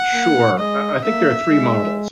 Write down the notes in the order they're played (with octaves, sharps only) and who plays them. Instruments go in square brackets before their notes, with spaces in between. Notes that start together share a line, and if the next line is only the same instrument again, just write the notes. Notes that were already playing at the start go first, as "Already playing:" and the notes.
Already playing: [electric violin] F#5
[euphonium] A#3
[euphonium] G#3 [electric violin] D#5
[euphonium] A#3 [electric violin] E5
[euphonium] G#3